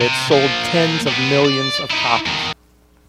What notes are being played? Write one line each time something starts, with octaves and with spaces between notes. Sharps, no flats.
C3
F3 A#3
C3 B3
D5
D#4 E4
E2 D#3